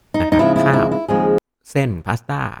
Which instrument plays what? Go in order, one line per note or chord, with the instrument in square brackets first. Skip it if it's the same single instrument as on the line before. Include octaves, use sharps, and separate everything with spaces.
[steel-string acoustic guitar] D#4
D#4
D#2 C#3 F3 G#3 C4 E4
E4
E4
E4
D#2 C#3 F3 G#3 C4 G#4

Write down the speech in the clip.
นะครับข้าวเส้นพาสต้า